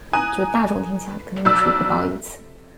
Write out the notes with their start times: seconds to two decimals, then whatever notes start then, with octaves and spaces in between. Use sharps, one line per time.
0.13 G#5 A#5 D#6 F#6 D#7
1.45 B1 D5 E6